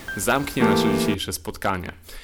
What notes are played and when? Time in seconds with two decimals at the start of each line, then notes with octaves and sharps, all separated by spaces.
0.08 G6
0.60 E3 A3 A#3 G4 A5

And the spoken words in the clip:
zamknie nasze dzisiejsze spotkanie.